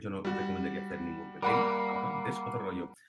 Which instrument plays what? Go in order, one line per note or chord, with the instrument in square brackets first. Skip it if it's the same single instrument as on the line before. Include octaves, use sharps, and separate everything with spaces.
[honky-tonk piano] G3 F#4
[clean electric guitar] G3 A#3 [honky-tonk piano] A#4 F#5 B5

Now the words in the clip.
Yo no recomendaría hacer ningún retail ahora. Es otro rollo.